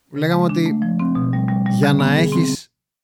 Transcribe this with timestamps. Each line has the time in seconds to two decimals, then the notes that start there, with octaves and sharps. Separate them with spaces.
0.16 C#3
0.32 G#3
0.49 D4
0.66 A3
0.82 F3
0.99 C4
1.15 B2
1.33 G3
1.49 G3
1.66 G3
1.83 D3
1.99 B3
2.16 G#4
2.32 C4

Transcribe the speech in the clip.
Λέγαμε ότι για να έχεις